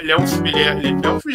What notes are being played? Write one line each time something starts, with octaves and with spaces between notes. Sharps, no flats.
C#3 F#3 C#4
F#2 E3 F#3 D4
D2 G3 A#4 A5
D2 B2 F#3 C#4
F2 G#3 D#4 A#4 B5